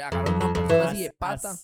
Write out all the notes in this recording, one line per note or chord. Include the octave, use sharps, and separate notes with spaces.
F2
F2
F2
F2
E3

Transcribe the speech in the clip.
Agarrar a una persona así de pata.